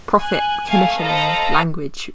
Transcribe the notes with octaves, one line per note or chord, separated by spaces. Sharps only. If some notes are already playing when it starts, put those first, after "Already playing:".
G#5 F#6
A3 F5 G#5
A4 C5 D#5 F5 A#5 B5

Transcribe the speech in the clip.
prophet commissioning language